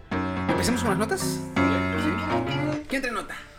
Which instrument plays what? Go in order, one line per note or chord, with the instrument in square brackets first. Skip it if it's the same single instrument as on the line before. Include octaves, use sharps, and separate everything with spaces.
[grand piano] F#2 [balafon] D#4 A#4 C#5
[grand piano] F#2
[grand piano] F2 [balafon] F#3 C#4 F4 A#4
[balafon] D#3 G#3 C4
D#3 F#3 C4 F#4
[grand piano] F#2 [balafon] C#4 F4 C5 F5
[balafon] A#3 D#4 A#4
[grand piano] A#2 [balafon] C4 F4 A#4 C#5 F5
[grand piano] C#3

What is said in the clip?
¿Empecemos con las notas? ¿Sí? ¿Sí? ¿Quién trae nota?